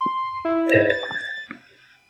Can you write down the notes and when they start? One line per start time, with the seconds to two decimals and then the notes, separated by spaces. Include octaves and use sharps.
0.01 C6
0.45 E4
0.89 A6